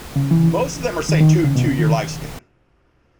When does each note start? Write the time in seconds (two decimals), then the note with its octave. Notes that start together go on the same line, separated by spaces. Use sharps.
0.16 C#3
0.31 E3
1.09 D#3
1.21 D#3
1.44 C#3
1.56 B2
1.67 C#3
1.79 D#3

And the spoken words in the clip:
most of them are saying two two year lifespan.